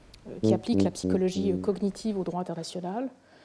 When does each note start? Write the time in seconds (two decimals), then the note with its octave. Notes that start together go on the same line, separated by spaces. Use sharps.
0.43 A2
0.73 G2
1.04 F#2
1.35 F#2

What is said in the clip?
qui appliquent la psychologie cognitive au droit international,